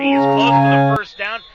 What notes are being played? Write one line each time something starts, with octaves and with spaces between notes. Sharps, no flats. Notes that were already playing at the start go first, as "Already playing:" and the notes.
Already playing: C#4
C#3 A#5
C#3
G#5
C#4